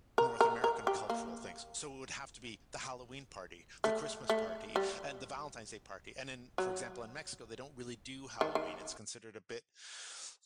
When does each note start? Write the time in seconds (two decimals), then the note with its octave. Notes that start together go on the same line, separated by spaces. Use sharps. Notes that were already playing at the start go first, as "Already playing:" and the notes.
0.18 A#4
0.41 A#4
0.64 A#4
0.87 G4
1.10 A#3
3.84 A3
4.30 A3
4.76 G3
6.58 F#3
8.41 D#3
8.55 D#3